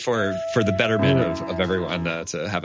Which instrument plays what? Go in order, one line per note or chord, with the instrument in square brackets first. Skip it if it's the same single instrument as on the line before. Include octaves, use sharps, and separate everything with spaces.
[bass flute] E5
[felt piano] F#2 E4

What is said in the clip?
for for the betterment of, of everyone uh, to have